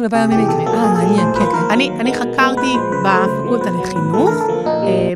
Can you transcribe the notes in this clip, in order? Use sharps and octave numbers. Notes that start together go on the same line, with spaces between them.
C3 G#4
E3 G#3 G4
B2 A4
F#3 A#3 A4
A4
A#2 G#4
A4
F#3 A3
A2 C5
F3 A#3 B4
D#3 A#4
F#3 A#3
D#3
G#3 B3
B2
G#3 B3
A#2 B4
F3 G#3 C5
C#3 B4
F#3 A3 C5
C#3
F3 G#3 B3
B2 B4
F#3 B3
A2 B4
E3 A3 A4
D3 A#4
A4
F3 A#3
A#2 D#4
G3 A#3